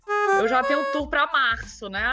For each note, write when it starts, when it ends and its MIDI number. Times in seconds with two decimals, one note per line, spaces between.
0.09 0.25 68
0.26 0.39 67
0.45 0.56 77
0.62 0.98 73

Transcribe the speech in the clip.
Eu já tenho um tour para março, né?